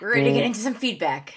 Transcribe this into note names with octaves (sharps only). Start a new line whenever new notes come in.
C#3